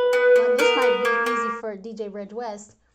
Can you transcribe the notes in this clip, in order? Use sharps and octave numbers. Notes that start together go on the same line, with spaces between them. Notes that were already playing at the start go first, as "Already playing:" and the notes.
Already playing: B4
B3
B3
B3 A#4
B3
A#3
A#3